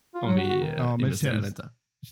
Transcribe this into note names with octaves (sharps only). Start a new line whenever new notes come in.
F4
F#3
F#4
F#4
D#3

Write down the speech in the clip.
om vi eh, ja, investerar Chelsea, inte.